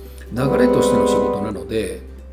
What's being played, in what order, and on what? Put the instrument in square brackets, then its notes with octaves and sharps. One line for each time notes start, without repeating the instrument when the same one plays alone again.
[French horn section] G3 G#3 B3 C4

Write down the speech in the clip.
流れとしての仕事なので